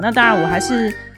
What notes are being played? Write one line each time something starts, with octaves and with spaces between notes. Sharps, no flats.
E4 F#4 A4 G5